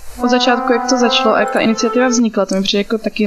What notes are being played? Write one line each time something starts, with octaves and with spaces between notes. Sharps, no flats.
B3
C4
B3
C4
B4
A4
A4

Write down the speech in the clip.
od začátku, jak to začalo a jak ta iniciativa vznikla, to mi přijde jako taky